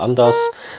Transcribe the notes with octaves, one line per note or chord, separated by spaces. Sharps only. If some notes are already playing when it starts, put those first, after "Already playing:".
A#4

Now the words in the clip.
anders.